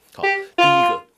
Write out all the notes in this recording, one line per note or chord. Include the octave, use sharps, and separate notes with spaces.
G4
F4